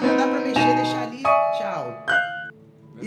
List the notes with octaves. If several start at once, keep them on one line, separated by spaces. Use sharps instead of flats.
B3 C4 D#4
B2 D#4 D#5 G#5 E7 F7
D5 E5 G#5 C#6 D#6
F5 F#6 G6